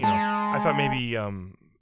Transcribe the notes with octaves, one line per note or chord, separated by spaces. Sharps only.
G#3 A5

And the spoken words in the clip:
you know, I thought maybe um,